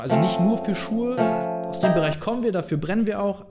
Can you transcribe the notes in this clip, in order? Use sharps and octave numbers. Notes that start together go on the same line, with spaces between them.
F3 A3 C4 C#4
F3 A3 C#4
D#4 E4 G4